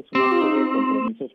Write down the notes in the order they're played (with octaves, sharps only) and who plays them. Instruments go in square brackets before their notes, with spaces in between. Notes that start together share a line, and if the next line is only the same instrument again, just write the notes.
[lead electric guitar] C4 [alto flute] G4
[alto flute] F4
D#4